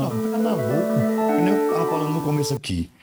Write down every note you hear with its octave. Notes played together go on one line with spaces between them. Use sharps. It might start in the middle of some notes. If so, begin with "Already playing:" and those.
A3 A4
A4
B4
F#4
E5
A3 D5
A3
E5
A4
A5
D4 F#5
A4
F#4 D6
B5
D4 A5
D4
A4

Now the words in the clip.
Não, Pernambuco, que nem eu estava falando no começo aqui.